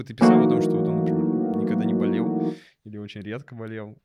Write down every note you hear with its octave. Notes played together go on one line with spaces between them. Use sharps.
E3 F#3 A3 A#3 D#4 F#4